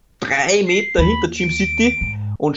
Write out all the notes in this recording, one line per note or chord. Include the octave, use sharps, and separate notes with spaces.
C7
D#2 B5
D7
G#2